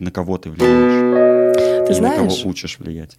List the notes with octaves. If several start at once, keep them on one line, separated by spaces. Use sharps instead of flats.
B2 B4 A5
C#5 D#5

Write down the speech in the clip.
На кого ты влияешь? Ты И знаешь, на кого учишь влиять?